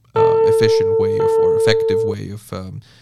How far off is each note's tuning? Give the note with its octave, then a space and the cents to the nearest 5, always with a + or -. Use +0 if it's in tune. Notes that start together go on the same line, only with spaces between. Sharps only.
A4 +30
A4 +30